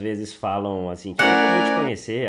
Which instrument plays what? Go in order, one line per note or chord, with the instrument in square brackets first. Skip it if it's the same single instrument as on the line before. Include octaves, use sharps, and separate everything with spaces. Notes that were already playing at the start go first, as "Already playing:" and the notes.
[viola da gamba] A3 E4 A#4 [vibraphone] C#4 C5 [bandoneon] D5 G#5 [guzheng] F#5